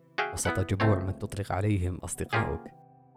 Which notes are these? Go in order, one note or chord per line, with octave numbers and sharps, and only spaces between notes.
F#4 G#4 E5 F5 G5
B3 E4 F#5
C#2 A3 C4 C#5
A#3 C#4 F4 G4 G#4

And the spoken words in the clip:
وسط جموع من تطلق عليهم أصدقاؤك